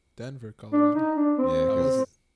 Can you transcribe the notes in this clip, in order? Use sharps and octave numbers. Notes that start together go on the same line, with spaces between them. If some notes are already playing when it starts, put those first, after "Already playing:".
D4
D#4
D4
C4